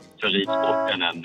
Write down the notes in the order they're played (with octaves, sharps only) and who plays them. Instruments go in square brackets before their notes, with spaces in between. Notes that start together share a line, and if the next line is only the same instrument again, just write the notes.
[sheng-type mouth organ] C#4 E4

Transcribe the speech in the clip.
För ridsporten en